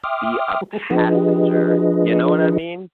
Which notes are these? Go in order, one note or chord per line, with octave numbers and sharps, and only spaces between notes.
E5 G5 C6 D6 D#6 F6
F3 D4 F4 G#4 B4 D#5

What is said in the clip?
be a passenger. you know what I mean?